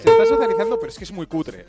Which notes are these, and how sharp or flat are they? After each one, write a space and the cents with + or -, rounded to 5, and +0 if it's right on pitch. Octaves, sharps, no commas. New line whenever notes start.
A#4 -45